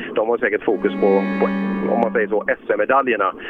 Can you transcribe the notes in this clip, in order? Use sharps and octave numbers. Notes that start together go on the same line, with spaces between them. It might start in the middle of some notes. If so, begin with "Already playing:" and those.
G3 C#4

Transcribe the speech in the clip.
De har säkert fokus på, på om man säger så, SM-medaljerna